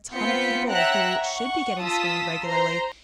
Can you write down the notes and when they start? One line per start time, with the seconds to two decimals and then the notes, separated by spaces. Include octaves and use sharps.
0.14 B3 C4 F4 G6 B6 C#7
0.68 C#5 E5 F#5 G5 A#5 F#6
1.22 F#5 C#6
1.80 F4 A5 D#6 E6 B6
2.45 C5 A#5 C6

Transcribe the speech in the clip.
ton of people who should be getting screened regularly